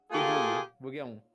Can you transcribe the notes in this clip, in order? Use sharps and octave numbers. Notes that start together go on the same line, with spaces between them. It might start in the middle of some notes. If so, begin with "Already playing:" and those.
A3 A#3 F4 G4 G#4